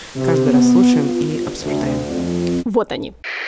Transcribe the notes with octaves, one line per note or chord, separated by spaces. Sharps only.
C3
B3
F4
G1
D2
F2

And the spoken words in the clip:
каждый раз слушаем и обсуждаем. Вот они.